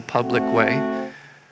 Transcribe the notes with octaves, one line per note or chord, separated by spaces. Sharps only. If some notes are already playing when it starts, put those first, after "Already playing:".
A3 C4 F#4